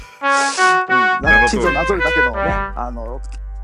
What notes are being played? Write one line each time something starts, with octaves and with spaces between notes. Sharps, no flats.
C#4
F#4
F#4
G#5
C5
B4
G3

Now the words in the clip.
うん、なんか地図をなぞるだけのね、うあの、